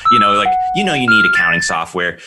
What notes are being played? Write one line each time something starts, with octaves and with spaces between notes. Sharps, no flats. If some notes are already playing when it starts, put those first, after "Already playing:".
E6
F#5
F6
A6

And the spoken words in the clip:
You know like you know you need accounting software.